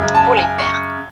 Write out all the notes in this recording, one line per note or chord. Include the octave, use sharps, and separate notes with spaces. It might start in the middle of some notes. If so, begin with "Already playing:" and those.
Already playing: F#2 C#3 G#3
A5
G#5
C#6